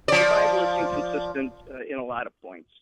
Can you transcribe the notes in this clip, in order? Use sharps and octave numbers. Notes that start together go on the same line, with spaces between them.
F3 D5